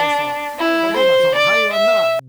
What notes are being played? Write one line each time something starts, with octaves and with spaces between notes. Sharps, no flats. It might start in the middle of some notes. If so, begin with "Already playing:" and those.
Already playing: D4
E4
C5
D5
E5